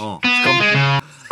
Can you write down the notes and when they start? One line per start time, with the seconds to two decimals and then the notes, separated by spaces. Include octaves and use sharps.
0.24 B3
0.46 F4
0.60 G#3
0.74 C#3